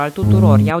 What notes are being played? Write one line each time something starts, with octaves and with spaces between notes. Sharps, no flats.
G#2